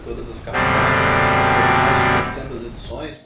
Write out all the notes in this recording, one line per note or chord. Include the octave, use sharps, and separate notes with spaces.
F#2 B2 D3 G3 A3 C4